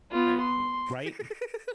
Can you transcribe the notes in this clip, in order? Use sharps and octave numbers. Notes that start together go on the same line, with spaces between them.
B3 F4
C6